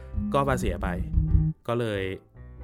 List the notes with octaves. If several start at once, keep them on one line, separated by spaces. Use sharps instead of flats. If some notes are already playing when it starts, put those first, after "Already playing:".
G#3
F#3
F#3
F3
D#3
D#3
D#3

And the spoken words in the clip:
ก็มาเสียไปก็เลย